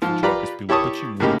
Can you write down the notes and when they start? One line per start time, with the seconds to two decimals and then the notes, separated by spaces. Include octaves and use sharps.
0.02 G#2 F3 F4
0.23 F4 G4 B4 D5 A#5 B5
0.69 E4 G4 C#5 A5 C#6 D#6
1.20 A2 C#3 A#3 D#4 G4